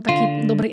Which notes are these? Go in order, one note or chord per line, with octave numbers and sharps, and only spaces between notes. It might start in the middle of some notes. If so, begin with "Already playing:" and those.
D3 F4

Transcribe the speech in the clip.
takiej dobrej